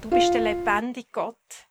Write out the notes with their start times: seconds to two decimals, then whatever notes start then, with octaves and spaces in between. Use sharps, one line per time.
0.12 F4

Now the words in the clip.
Du bist der lebendige Gott.